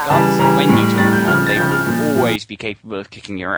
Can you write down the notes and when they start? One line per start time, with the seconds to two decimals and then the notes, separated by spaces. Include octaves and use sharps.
0.10 C#3 E3 G3 A5
0.39 C#3 E3 G3 A#5
0.69 A2 G3
0.98 A2 G3 A6
1.13 G6
1.27 C#3 F3 F6
1.47 A6
1.56 C#3 F3 G6
1.71 F6
1.87 A#2 F3
2.16 A#2 F3